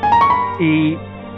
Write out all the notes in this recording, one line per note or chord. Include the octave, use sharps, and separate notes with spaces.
G#5
A#5
C#6
B5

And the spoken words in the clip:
Y